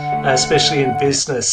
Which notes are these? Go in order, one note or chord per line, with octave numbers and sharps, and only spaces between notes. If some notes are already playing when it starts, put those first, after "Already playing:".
Already playing: D3 F#5
A3
D3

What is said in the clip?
uh, especially in business.